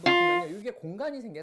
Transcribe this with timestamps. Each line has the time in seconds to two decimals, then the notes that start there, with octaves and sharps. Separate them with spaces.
0.06 F4